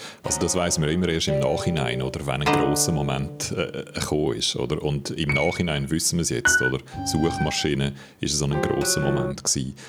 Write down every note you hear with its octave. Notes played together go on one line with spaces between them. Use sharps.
F3 F#3 C#4 D#4
G3
D3 B4 C5 D#5 A#5
C#7
F#6
D2 G2 C#4 G5
F3 G4 C5
F#3
D#3 F3